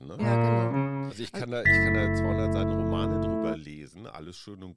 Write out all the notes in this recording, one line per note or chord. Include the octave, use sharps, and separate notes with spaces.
A#2
C#3
F#1 A3 E4 A6 B6